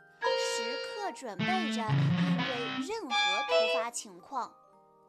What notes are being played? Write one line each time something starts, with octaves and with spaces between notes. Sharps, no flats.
A#4 C5 B5 G#6
A3
C#3 E3
F3 F#3
C4 B5
G#5 D6
B4 E5